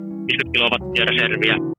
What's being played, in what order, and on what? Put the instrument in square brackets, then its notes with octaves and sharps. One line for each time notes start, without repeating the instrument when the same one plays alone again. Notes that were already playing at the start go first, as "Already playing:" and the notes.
Already playing: [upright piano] E3 [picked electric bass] G3
[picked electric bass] C#4
B2
E2
G3
[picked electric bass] C#2 [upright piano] F#3
[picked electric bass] E3
B3
[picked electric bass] C#3 [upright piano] E3
[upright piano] D3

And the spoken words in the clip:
50 kilowattia reserviä